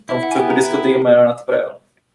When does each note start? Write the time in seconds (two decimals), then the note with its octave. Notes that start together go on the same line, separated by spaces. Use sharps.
0.09 E4 E5
0.23 F#5
0.31 G#5
0.36 B3 G5
0.50 A#5
0.64 E4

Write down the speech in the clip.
Então foi por isso que eu dei a maior nota para ela.